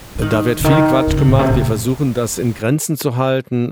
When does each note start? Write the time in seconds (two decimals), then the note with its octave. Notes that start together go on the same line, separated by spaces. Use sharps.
0.15 F3
0.22 D#3
0.59 C#3
0.64 D#3
1.07 C#3
1.18 C3
1.28 A#2
1.39 C3
1.50 A#2